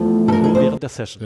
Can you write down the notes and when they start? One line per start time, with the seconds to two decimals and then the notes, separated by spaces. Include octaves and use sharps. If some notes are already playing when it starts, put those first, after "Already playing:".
Already playing: E2 F3 A3
0.28 A4
0.32 A#4
0.44 G#4
0.55 C5